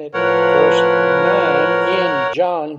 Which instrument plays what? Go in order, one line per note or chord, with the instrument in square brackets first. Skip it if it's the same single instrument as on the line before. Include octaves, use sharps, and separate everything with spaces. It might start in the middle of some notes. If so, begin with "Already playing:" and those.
[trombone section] A2 F3 B4 [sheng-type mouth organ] A#4 C#5 F#5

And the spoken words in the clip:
at verse 9 in John